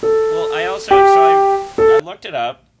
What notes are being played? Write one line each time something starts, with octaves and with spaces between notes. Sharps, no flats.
A4
G4
A4